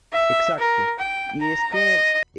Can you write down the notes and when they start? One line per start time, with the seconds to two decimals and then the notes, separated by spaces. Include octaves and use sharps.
0.13 E5
0.58 A#4
0.99 G5
1.41 A#5
1.74 D#5